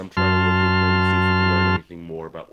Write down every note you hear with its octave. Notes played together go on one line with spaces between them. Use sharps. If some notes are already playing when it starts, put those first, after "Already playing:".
F#2 A5 C6 F6